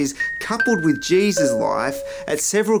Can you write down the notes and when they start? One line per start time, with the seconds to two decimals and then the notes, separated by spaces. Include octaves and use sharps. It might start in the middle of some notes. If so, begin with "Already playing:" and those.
0.20 A#6
0.60 G6
1.37 C#5